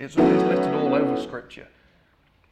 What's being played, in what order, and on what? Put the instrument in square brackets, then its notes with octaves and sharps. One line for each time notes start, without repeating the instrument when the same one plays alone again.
[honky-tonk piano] D#3 E3 F#3 A3 B3 C#4